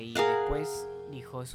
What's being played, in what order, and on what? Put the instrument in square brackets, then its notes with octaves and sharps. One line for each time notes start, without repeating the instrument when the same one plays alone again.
[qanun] G#4 A#4 F5 F#5